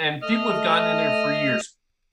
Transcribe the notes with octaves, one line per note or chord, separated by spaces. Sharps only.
A3 D#5 F6